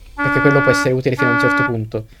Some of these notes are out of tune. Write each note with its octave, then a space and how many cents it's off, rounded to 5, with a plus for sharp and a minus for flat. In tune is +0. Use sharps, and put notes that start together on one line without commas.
D4 -40
D4 -40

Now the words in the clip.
perché quello può essere utile fino a un certo punto,